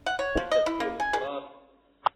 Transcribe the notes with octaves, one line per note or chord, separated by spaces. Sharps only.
F#5
C#5
F3
D#5
E4
A#3
G#5
G#4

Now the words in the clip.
تفسير الفرات